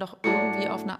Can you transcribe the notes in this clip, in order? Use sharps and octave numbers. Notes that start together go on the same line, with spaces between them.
A2 F#3 D4 D5 C#7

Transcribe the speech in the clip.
doch irgendwie auf eine